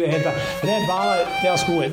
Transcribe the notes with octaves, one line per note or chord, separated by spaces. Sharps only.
C#5
A#5
F5
G5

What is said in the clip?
i hele tatt. For det er bare deres godhet.